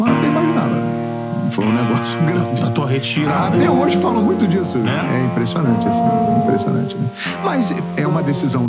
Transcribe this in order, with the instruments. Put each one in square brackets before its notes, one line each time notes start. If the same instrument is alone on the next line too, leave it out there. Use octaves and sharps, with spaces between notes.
[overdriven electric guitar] A#2 [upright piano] D#3
[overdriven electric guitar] B2
A#2
F2
[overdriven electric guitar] F#2 [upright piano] E3
[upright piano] F3
A3
[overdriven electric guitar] F2
[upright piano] A#3
A#3
A3
G#3
G3
[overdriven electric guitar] F2
[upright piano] F#3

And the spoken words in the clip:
maior do que eu imaginava. Foi um negócio grande. Da tua retirada. Até né? hoje falam muito disso. Né? É impressionante, assim. É impressionante, né? Mas é uma decisão